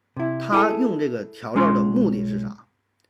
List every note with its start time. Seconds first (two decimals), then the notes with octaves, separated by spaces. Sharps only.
0.17 C3 E4
0.52 E4 G#4 A4
1.55 B1 G#3 C#4 F4 C6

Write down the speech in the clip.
他用这个调料的目的是啥？